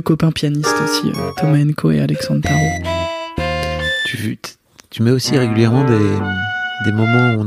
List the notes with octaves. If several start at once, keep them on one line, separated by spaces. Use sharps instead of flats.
D4 G4 G#4 A#4 D5 G#5
F#2 C#3 C#6
C#3 C#5 F#5
C5
F2 D#3 F5 B6
E4 E5
D#2 F4 C5
A6
B2
D3
F#5
F5